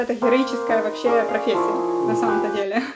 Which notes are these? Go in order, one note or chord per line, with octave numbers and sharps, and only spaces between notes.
A#3 C4
D#4 B4
C#4 G#4 A#4 D5
G#4 F5
F3 E4 C#6
G4 B4 F5